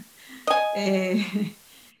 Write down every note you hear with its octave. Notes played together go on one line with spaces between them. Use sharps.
D#5 G#5